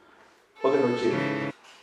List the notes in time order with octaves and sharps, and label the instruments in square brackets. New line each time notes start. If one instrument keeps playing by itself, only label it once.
[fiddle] A4
[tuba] G#2 [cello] C#3 E3